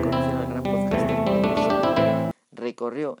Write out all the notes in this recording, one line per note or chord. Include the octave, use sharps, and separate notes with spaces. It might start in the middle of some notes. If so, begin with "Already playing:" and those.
Already playing: E2 C3 E3
C4 E4
G3
E2 C3 E3 A3
A3
G3 C4
A3 D4
A3 D4
D4 G4
C4 E4
A2 E3 C4 E4